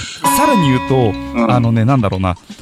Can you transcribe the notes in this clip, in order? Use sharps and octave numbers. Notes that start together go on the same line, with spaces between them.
C#4 B5